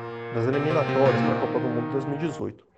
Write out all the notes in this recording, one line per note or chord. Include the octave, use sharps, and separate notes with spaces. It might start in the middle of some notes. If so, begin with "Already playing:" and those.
Already playing: A#2 A#3
C3 C4
C3 C4
C3 C4
A#2 A#3
D#3 D#4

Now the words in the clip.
das eliminatórias para a Copa do Mundo de 2018.